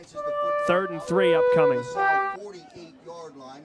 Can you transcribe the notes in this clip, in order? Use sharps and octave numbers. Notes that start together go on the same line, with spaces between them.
D5
B4
G4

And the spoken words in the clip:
Third and three upcoming. 48 yard line.